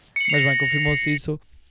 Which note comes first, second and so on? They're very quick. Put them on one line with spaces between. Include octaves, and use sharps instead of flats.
C#7 F#7 C7 F7 A#6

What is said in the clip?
Mas bem, confirmou-se isso.